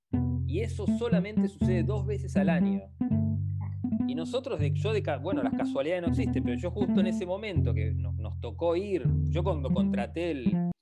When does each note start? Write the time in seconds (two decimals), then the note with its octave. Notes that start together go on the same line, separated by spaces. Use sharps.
0.13 F2 C3 B3
0.88 A3
1.12 F3
1.37 G3
1.61 E2 C3 A3
2.36 G3
2.47 F3
2.60 G3
3.01 B3
3.10 G2 D3 A3
3.84 B3
3.92 A3
4.00 B3
4.59 G2 D3
5.32 D4
5.43 C4
5.52 B3
5.61 C4
6.07 E2 B2 B3
6.17 C4
6.26 B3
6.36 C4
6.45 B3
6.81 B3
6.88 A3
6.95 G3
7.02 A3
7.56 F2 C3
9.05 E2 D3
9.70 F3
9.78 G3
10.46 G3
10.52 F3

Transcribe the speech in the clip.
Y eso solamente sucede dos veces al año. Y nosotros, de, yo de, bueno, las casualidades no existen, pero yo justo en ese momento que nos tocó ir, yo cuando contraté el,